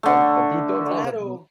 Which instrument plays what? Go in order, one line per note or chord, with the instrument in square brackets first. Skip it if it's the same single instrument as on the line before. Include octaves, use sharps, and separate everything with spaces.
[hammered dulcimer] D3 A3